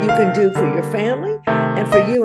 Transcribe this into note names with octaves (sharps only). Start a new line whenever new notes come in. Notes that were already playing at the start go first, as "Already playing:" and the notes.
Already playing: C3 D#3 A3
F5
D3 G3 A#3
C3 D#3 A3
D#5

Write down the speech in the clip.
you can do for your family and for you